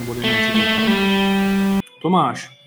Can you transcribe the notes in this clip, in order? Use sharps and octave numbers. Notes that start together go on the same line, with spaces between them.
A3
A3
A3
G3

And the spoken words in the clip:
ode mě nečekejte. Tomáš,